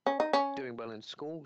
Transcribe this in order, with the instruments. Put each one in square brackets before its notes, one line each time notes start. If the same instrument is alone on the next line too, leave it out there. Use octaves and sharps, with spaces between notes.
[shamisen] C#4
D#4
C#4